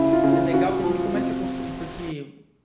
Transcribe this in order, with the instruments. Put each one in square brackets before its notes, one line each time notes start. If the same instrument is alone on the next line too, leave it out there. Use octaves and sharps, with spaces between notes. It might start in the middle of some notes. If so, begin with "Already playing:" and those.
Already playing: [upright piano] C#3 E4
F4
C#3
F4
C#3 F#4
F3
C3